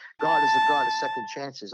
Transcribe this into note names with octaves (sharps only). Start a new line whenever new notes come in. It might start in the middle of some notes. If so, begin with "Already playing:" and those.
A5